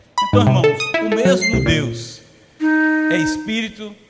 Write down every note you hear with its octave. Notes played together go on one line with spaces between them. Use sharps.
B5
G#2
C3
A4
D#6
E4
A3
F#3
C7
C2
A#2
D#4